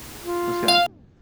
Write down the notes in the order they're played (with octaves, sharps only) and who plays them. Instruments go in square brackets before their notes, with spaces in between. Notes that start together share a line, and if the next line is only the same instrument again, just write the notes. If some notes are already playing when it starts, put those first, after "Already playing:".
[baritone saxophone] F4
[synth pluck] F5